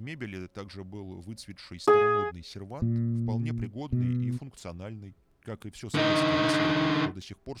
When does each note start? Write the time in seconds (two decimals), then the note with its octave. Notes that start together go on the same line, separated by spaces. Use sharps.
1.87 G#4
2.82 A#2
3.92 B2
5.95 D3 D#4